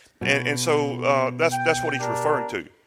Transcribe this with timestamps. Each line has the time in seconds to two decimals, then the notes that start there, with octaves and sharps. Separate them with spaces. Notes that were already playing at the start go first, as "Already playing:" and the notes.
0.21 B2
1.51 G5
1.99 D4 G4 A#4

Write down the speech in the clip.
And, and so uh, that's, that's what he's referring to.